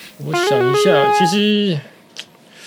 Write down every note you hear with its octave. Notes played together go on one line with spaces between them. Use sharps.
F4
F#4
G#4
F#4
G#4